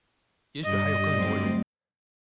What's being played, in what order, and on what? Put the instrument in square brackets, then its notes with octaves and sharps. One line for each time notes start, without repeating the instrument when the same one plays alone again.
[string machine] G2 G3 D5 [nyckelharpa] D#5
[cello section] D2 F#3 C4